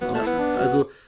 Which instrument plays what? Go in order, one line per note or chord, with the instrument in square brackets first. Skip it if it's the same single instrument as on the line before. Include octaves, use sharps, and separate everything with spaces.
[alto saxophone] B3 [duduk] F#4
[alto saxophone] A3
[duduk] E4
[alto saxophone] B3
[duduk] D4
F#4